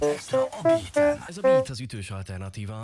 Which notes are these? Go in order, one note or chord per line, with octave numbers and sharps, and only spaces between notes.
D3
C4
E4
D4
C4